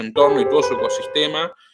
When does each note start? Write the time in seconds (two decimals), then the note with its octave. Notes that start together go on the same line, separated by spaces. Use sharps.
0.16 A4
0.21 G#4
0.30 G4
0.46 C5
0.63 B4
0.79 C5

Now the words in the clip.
entorno y todo su ecosistema,